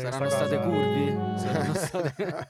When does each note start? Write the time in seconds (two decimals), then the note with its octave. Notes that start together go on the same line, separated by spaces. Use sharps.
0.20 G#2 F#3 C#5
0.69 G#4
1.17 F#4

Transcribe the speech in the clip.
Saranno sta state cosa- curvi? Saranno state...